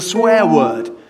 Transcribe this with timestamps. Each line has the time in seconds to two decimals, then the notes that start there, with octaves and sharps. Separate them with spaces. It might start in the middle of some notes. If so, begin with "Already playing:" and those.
0.15 A#3 A#4
0.38 A#3 G5
0.61 F4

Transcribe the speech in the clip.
swear word,